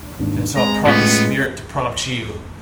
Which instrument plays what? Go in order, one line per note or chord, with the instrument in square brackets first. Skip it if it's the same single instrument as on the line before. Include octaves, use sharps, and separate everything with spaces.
[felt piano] G#1 D#2 D4
[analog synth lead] G#3 [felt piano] C4 [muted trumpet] A#5
[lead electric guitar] A2 [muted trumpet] B3 [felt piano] C#4 F4 B4